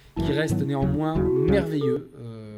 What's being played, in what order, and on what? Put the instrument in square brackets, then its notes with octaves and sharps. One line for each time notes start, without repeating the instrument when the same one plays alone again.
[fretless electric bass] F#1 F#2 E3 [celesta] E4
[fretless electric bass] G#2 D#3 F#3 B3
E1 D#2 C#3 F#3
[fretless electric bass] E1 D#2 C#3 F#3 [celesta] F#4
[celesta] E4
F#4
G#4
[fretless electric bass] C#2 C#3 G#3 C#4
[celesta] A4